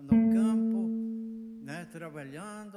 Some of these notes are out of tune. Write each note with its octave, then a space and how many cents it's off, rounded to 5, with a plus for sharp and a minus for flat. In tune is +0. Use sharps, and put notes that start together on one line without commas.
A3 +35